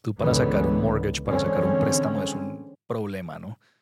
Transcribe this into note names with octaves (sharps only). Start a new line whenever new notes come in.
C#2 G#2 D3 E3 B3
D3 E3 G#3 C4 C#4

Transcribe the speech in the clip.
Tú para sacar un mortgage, para sacar un préstamo es un problema, ¿no?